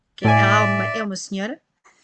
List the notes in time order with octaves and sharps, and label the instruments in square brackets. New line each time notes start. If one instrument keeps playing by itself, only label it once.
[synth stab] A2 G#5 [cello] D5 E5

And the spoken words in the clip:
que é, a Alma é uma senhora,